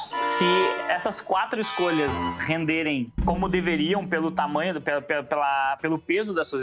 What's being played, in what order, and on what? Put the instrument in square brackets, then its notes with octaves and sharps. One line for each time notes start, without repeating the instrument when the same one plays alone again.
[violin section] D4 F5 [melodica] F4 E5 [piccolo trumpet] A#4 [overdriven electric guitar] B5
[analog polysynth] G5 A5 B5 C#6 D#6
F2 B5 F6 B6 C7
[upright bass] F#3 D#4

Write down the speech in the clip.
Se essas quatro escolhas renderem como deveriam pelo tamanho, pela, pela, pelo peso das suas